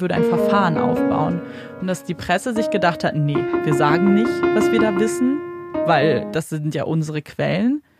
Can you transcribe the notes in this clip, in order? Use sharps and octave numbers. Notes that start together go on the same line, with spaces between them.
A#3
G#3
G#3
A#3
B3
C#4
D#4
F4
F4
F4
F4
F4
F4
F4
F4
F4
F4
D#4
G#3